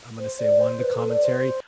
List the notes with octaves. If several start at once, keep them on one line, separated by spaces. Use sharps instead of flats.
C5
D5
C5
B4
A4
D5
C5